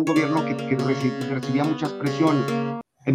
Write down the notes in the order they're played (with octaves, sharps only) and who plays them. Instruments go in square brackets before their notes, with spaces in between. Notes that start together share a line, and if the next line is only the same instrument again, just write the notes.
[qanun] C#5
C#3 D5
A#3
A#3
C#3
C#3
B3
C#3
B3
G3
C#3
C#3
A#3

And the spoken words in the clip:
un gobierno que, que recibía muchas presiones. En